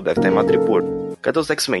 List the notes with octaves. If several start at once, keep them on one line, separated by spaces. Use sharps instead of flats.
C#3 F#3 A#3 D#4 A#4
A#4
A4